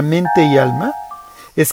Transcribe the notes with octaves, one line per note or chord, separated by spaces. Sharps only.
F5 F#5 G#5 A#5 G6 A6
D6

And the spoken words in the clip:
mente y alma, es